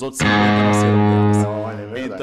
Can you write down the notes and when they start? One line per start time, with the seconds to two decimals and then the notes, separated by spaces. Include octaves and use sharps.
0.21 D#2 G#2